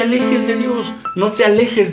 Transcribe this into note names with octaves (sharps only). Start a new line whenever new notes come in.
A3 C4
E6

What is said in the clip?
alejes de Dios, no te alejes